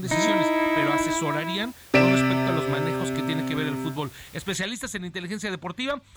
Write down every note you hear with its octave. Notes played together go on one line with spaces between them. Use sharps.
D#4 E4
C3 D5 B6 D7 E7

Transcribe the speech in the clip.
decisiones, pero asesorarían con respecto a los manejos que tiene que ver el fútbol. Especialistas en inteligencia deportiva,